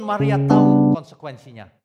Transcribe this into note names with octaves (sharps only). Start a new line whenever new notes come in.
C#3
G3 B3 D4